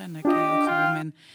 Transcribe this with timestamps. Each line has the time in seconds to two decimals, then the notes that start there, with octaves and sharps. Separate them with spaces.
0.25 D4 F4 G4 D#5
0.67 F4 G5